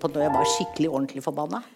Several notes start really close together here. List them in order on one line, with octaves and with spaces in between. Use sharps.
G#5 F5 A5 B5 A#4